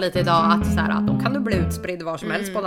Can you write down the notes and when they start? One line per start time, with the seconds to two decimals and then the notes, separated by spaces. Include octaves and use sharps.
0.15 C#3 G3
0.38 G#3
0.61 E2 G#3
1.07 C3
1.53 E2 A3